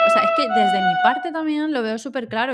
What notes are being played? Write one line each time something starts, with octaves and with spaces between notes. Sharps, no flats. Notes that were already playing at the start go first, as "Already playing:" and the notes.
Already playing: E5
F#5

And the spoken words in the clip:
O sea, es que desde mi parte también lo veo súper claro.